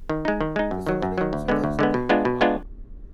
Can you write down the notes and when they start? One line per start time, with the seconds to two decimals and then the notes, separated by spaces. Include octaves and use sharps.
0.09 D#3
0.25 G#3 D#4
0.41 D#3
0.56 G#3 D#4
0.71 F#2
0.87 D#3 F#3
1.02 F#2
1.18 D#3 F#3
1.33 D2
1.48 D3 G#3 B3
1.64 D2
1.79 D3 G#3 B3
1.94 B2
2.09 G#3 B3 D4 F4
2.25 B2
2.41 G#3 B3 D4 F4